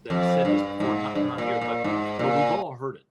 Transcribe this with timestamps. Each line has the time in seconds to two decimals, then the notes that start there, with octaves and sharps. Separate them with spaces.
0.10 F2
0.45 G2
0.80 G#2
1.15 G2
1.38 A#2
1.61 A#2
1.84 G#2
2.19 A#2